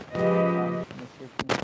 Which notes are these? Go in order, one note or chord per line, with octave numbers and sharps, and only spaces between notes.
C#3 F3 G#3 G4 B4 D#5